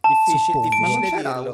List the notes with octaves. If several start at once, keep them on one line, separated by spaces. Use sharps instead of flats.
A5
D7